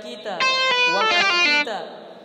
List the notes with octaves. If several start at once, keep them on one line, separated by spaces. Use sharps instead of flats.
C5
B4
A4
F4
G4
F4
D4